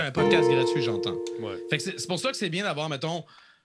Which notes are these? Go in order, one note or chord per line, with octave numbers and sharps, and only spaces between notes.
F4 A4 A#4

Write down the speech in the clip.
un podcast gratuit, j'entends. ouais. C'est c'est pour ça que c'est bien d'avoir, mettons,